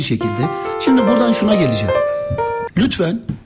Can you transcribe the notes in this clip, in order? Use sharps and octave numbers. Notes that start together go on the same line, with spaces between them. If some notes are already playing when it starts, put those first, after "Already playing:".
F4
G4
A4
A#4
C5
D5
D#5
C5
D5
A#4